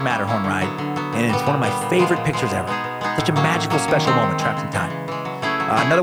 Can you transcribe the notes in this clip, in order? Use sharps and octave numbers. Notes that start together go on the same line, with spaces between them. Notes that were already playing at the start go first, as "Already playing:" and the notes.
Already playing: A#3 C#4 E4
G3
A#3 C#4 E4
D3
F#3 B3
D3
F#3 B3
A#2
G3 B3
A#2
G3 B3
A#2
F3 G#3 B3
A#2
F3 G#3 B3
B2
G#3 B3 D#4 G#4
B2
G#3 B3 D#4 G#4
A2
F#3 A#3 C#4
A2
F#3 A#3 C#4
D#3
G#3 C4
D#3
G#3 C4
C#3
E3 G#3
C#3
E3 G#3
F#3
A3 C#4 E4 G#4
F#3
A3 C#4 E4 G#4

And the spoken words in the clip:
Matterhorn ride, and it's one of my favorite pictures ever. Such a magical, special moment trapped in time. Uh, another